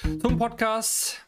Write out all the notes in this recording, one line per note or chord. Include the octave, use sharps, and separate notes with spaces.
D#3
E3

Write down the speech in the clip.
zum Podcast.